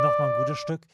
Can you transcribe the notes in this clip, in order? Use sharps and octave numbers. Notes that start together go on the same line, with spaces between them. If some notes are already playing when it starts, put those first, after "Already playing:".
Already playing: D5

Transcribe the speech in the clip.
noch mal ein gutes Stück